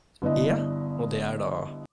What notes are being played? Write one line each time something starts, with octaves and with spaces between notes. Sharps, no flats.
G1 B3 D4 E4 D#5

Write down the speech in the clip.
E, og det er da